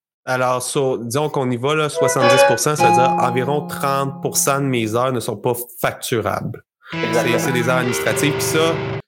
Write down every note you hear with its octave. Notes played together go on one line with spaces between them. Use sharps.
B4 E5
C4 C#4 B4 C#5 G#5
F3 G#5
E3
G4 A#4
C#3 E3 F#3 G4